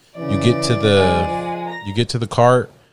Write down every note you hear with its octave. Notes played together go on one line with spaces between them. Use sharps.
C#3 E3 D5
G2 G#3 G#4
F3
A#5 A#6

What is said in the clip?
you get to the you get to the cart